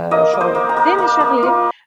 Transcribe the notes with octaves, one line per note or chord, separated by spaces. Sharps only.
A#3 D#5
A#3
C5
A#3
A#5
A#3
A#3
A#3
F4